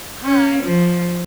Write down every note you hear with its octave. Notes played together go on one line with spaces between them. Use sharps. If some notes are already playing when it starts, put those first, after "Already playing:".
C#4
F3